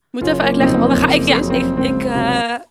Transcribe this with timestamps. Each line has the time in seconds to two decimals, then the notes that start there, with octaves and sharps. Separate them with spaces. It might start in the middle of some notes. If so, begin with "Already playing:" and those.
0.21 F#1 C#4 F4
0.41 A#3 C#4
0.60 F2 C#3 F#3 C4 D#4
0.79 A#3 C#4
0.99 F#1 A#3
1.38 F2 C#3 F#3
1.50 C4
1.77 C#2 C4
2.15 C3 F#3